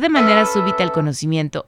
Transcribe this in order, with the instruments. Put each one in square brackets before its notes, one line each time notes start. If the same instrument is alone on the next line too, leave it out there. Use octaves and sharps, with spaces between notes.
[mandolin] C#4 A4 B4 E5